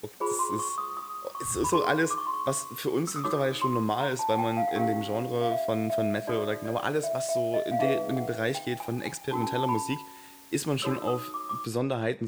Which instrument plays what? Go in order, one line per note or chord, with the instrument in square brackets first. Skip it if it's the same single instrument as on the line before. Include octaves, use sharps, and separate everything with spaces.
[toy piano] F4 G#4 C5 B5
C6
C#6
D#6
D#6
C#6
B5
D#4 G#4 C5 C6
D6
C#6
C6
C#6
E6
D#6
D#4 F#4 A4 C#5 D6
C6
A#5
A5
F#5
G5
F5
F#5
C#4 E4 G4 A#4 F5
F5
E5
E5
D#4 F#4 A4 D5
D5
E5
E5
D#5
F5
D#4 G#4 B4 E5
F#5
G5
G#5
G#5
C#4 F#4 A#4 A5
G#5
A5
B5
D#4 F#4 A4 C#5 E6
D#6
D6
D6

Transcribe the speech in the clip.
Auch das ist, es ist so alles, was für uns mittlerweile schon normal ist, weil man in dem Genre von, von Metal oder genau alles, was so in, de, in den Bereich geht von experimenteller Musik, ist man schon auf Besonderheiten